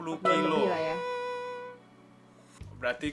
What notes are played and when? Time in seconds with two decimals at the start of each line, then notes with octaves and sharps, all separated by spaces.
0.25 B4 E5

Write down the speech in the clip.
bulan kilo. lebih lah ya. Berarti